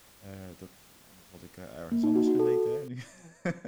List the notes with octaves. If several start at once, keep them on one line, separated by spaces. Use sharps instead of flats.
A#3
D#4
F#4
F#4
A4